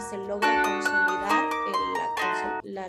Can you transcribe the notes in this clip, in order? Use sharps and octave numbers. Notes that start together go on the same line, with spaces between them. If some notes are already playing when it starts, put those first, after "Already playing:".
Already playing: A#3 F#4
D4 F#4 A4 F#6
D#6
F#6
D#6
A#3 D#4 D#6
D6
C6
A#5
A3 D#4 F#4 C6